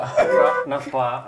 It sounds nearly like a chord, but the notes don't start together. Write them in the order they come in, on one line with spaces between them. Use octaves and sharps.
B4 C5 D6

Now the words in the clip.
Umbra nappaa,